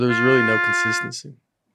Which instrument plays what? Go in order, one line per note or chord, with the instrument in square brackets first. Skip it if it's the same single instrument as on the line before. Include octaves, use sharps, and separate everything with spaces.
[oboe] F4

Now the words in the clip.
there was really no consistency